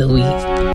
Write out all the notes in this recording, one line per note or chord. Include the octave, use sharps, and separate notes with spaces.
F#3 C#4 F#4